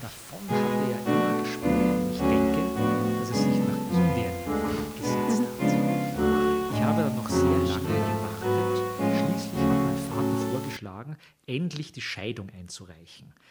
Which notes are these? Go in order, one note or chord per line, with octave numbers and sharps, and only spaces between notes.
B2 G#3 B3 G#4
B2 A3 D4 F#4
D2 D3 F#3 B3 D4 F4
D2 D3 F#3 C#4 F#4
F#4
A2 F3 B3 D4 F#4
F#4
F#2 C#3 G#3 B3 D4 G#4
A4
F2 F3 B3 F4
D2 D3 G#3
B2 G#3 B3 D4
C#3 F3 G#3 B3 D4 F4
F4
D2 D3 F#3 F#4
A2 G#3 D4
F2 C#3 F#3
G#2 F3 A3 A4
G#2 F#3 B3 F#4
F#4
A2 F3 G#3 C#4 F4
D2 C#3 F3 A3 C#4 F#4
A2 F#3 C#4 A4
A4